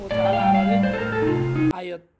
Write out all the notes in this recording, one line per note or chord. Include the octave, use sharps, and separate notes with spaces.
A2 D5
G5
F5
G3 G5
F5
A2 D5
C5
A4
A2 A#4
A4
D#4
C3 F4
C3 D#4